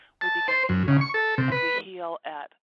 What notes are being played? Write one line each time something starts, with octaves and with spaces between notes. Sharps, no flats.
A5
C5
F#2
C#3
C#6
A4
C3
B4